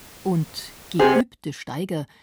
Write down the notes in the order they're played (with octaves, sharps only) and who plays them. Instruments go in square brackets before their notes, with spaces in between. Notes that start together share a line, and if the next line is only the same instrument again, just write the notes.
[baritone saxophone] C3 [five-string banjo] G#4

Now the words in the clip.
Und geübte Steiger